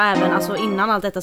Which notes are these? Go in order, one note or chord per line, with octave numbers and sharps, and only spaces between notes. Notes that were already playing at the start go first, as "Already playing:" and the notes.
F3 C4 D#4 D#5
C#6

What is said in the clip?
även, alltså innan allt detta